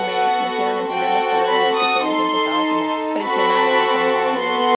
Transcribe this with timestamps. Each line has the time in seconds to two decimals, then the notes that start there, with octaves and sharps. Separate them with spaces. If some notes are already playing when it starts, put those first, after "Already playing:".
Already playing: B3 F#4 A4 F#5
0.88 C4 F#4 A4 G5
1.47 B5
1.76 D#6
2.05 D#4 A4 C6
3.21 C4 F#4 A4 B5
4.38 B3 F#4 A4 C6